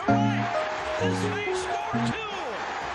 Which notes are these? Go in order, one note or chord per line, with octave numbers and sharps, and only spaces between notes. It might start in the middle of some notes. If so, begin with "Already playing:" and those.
A#2 G#3 C#4 F5
D#5
G#2 F#3 C#4 A#4
G#4
F#4
F5
B2 A#3 F5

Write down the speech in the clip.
right. This may score two.